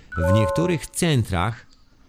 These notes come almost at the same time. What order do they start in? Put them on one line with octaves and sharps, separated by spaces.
F#6 E6 C#5 A5 C6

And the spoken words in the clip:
w niektórych centrach